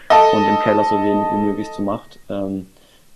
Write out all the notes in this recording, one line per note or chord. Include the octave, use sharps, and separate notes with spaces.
A4 D#5